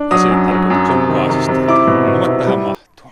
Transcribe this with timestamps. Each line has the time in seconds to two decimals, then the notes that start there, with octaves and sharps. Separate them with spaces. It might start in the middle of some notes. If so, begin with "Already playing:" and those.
Already playing: D4
0.11 F#3 D#6
0.31 F#2
0.51 F#3
0.70 F#2
0.89 C3
1.09 D#3
1.30 C3
1.48 C3
1.68 E4 D6
1.87 B2
2.07 B2
2.27 E4
2.47 G3